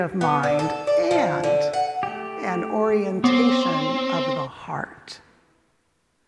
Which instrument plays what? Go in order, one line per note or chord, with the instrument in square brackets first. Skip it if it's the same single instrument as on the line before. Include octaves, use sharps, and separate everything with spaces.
[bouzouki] B3
D3
A4
D5
F3
D3
F#5
[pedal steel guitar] A3 G4
[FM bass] B3 [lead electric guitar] C4 [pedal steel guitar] C#5 D6